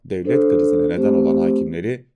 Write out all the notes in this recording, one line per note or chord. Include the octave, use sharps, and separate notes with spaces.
D4 A4 C5
A3 C4 G4 C5